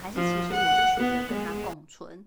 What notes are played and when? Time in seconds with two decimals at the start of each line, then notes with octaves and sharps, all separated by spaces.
0.16 F3
0.53 F#5
1.00 B3
1.33 G#3